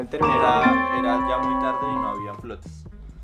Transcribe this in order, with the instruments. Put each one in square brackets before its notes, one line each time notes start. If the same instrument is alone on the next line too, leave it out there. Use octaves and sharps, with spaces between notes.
[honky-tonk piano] D#2 D6 E7 [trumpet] C#5 [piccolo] A#5
[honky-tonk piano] C4 A6 D7 [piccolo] C6
[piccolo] B5
[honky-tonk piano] C6